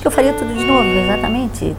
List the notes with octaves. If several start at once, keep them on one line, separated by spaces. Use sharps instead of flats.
D4 A4
B2 F#4 C#6 F7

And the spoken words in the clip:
que eu faria tudo de novo, exatamente.